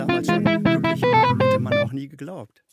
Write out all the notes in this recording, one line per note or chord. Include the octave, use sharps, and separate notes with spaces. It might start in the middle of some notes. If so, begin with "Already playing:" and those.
Already playing: F3 A3 C4 D4 E4
F4
E3 G#3 F4
E4
C3 E3 E4
E4
B2 B4
C3 A4
B4
G#2 B2
C5
D5